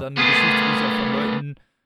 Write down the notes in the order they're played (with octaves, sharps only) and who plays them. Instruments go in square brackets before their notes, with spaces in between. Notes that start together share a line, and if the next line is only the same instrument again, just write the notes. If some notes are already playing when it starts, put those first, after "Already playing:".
[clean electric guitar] G3 F4 G#4 [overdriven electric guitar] A3 B3